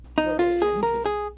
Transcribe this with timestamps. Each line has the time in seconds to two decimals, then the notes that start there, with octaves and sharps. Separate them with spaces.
0.18 D#4
0.39 F4
0.62 G#4
0.83 A#4
1.06 G#4